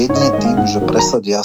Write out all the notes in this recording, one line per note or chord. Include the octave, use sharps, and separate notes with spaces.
G#2 C#5
D#5
C#5
D#3 G#3 D#5
F5
G#2 F#5
D#3 F#3 A#3
A#5